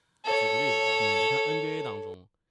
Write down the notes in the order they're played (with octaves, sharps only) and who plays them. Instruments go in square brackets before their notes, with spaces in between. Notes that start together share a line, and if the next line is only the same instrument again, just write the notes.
[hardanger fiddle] A4 C#5